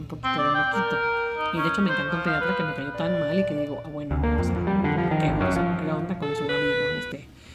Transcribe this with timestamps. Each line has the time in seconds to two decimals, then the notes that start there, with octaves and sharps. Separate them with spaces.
0.24 C4
0.39 D5
0.54 G5
0.73 A#4
1.38 D#4
1.57 C#4
1.89 C5
2.09 F3
2.27 F5
2.41 B4
2.97 D5
4.11 D2
4.23 A#3
4.38 F2
4.56 F2
4.67 G3
4.84 D3
4.98 F3
5.11 D#3
5.27 G#1
5.41 F#2
5.56 F3
6.22 A4
6.49 B4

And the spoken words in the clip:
un poquito de moquito. Y de hecho me encantó un pediatra que me cayó tan mal y que digo, ah, bueno, no, o sea, ¿qué, ¿qué onda con su amigo? Este,